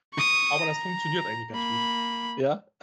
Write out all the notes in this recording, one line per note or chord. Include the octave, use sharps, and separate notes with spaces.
C#6 D#6
A#5
A#3 B5